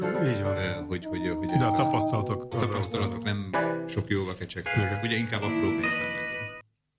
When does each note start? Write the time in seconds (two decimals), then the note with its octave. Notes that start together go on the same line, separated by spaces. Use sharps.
0.01 D3 F3 A4 F5
0.15 G3
0.45 D3 D4
1.04 D#4
1.49 G5
2.13 B2
2.52 F4 A4 G#5
2.90 A#3
3.54 C3 E3 B4 D5 G#5
4.66 G#4 B4 F5
5.42 D#3 A#3 D4 E4
5.84 B4 D#5